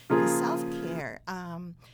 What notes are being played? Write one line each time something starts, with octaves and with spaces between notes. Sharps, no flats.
C#3 F3 A#3 F4 G#4